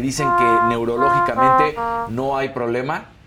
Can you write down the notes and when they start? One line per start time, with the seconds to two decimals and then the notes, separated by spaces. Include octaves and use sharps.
0.20 F4
0.98 F4
1.38 C4
1.77 A#3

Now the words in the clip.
dicen que neurológicamente no hay problema